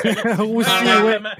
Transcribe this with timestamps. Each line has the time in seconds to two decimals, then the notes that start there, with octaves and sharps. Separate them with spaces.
0.66 F#3 A#3
0.85 F#3 A#3